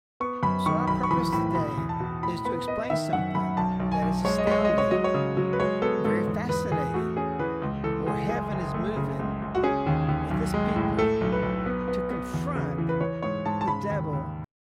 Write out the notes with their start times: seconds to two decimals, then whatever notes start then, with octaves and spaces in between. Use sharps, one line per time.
0.20 B3 C#6
0.43 F#2 B5
0.66 D#3 C#6
0.87 B1 B5
1.03 C#6
1.11 E3 B5
1.33 A2 B5
1.55 B2 B5
1.77 E2
1.89 A5
2.00 B2
2.23 A2 B5
2.45 B3 B5
2.68 B3 D#5
2.90 D#3 E5
3.13 F#2 F#5
3.35 F#2 B5
3.57 B1 A5
3.80 B1
3.92 G#5
4.02 B1
4.25 G#3 C#5
4.38 D#5
4.47 G#3 C#5
4.65 G#3 D#5
4.78 C#5
4.91 F#3 D#5
5.04 C#5
5.14 C#3
5.37 F#3
5.53 B4
5.60 G#3 C#5
5.82 B3 A4
6.05 G#2 A4
6.27 E2
6.49 E2 B4
6.72 E2 G#4
6.94 A3 F#4
7.17 C#4 G#4
7.39 E3 B4
7.62 C#2
7.83 E3 A4
8.06 C#2 G#4
8.29 F#1 G#4
8.51 F#1
8.74 A3
8.96 C#3
9.19 C#2
9.42 C#2
9.55 F#4
9.63 C#4 G#4
9.86 D#2
10.08 D#2
10.31 B1
10.54 G#3
10.76 A2
10.98 A3 A4
11.21 B1
11.32 B4
11.43 B1
11.66 B3
11.88 B3
12.10 B3
12.34 E2
12.55 C#3
12.78 E3
12.89 B4
13.01 E3 C#5
13.22 G#2 C#5
13.45 G#2 A5
13.61 A5
13.68 C#3 B5
13.90 D#2
14.13 D#2